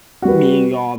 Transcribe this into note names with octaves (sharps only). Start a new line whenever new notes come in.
G3 F#4 B4